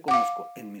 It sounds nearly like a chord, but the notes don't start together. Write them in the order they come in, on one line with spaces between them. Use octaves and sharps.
F#5 D6 F5